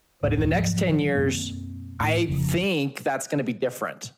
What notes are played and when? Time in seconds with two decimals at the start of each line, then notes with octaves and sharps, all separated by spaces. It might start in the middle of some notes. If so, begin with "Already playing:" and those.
0.23 F1 D2 A2 D3
0.52 G#2 F3 F#3
0.89 D#3 F#3
1.15 F#2 B2 A#3 C4
2.00 A2
2.29 F1 C#3 F3